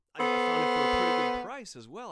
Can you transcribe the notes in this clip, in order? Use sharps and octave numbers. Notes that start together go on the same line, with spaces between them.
B3 A4 C5